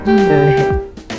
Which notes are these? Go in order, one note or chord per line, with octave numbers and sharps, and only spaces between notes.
G4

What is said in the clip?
嗯，对，